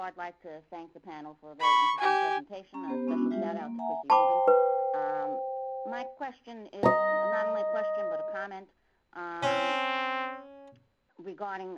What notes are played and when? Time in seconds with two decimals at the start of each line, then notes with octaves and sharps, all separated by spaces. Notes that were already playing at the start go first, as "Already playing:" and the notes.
1.60 B5 C#6
1.98 G4 G#5
2.74 C#4 A#5
2.88 B3 G4 C5
3.07 G#3 B3 C#4 D4 E4 F#4
3.31 G3 G#3 F4 G4 E5
3.60 A#3
3.79 E5 F#5 G#5 A#5
4.10 C5 G5 A5 B5 D6
4.48 B4
6.83 D#5 A#5
9.43 C4 C#4